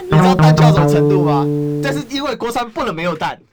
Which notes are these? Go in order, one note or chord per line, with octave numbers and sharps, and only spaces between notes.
D#3
F#3
D#3
D#3
D3